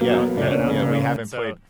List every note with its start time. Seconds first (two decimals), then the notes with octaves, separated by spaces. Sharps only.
0.01 F#3 A#3
0.13 A#3
0.18 B2 B3
0.37 C#2 D4
0.48 C#4
0.55 A#3 B3
0.68 C#3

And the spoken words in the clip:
an Yeah, out- yeah, yeah. We haven't so- played.